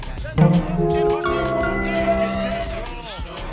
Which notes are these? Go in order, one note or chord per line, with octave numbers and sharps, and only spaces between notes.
D#3 F3
F4 G#4
C2 C3 F4 E5 C#6 F6
C2 G3 F6